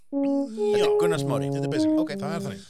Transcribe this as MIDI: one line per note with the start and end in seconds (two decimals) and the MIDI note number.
0.13 0.42 61
0.58 1.11 68
1.15 1.69 49
1.75 2.02 63
2.10 2.60 55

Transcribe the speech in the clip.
þetta er Gunnar Smári. Þetta er basically, Ok. það er þannig.